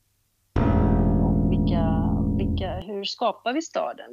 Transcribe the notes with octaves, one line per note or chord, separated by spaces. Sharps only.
E1 A1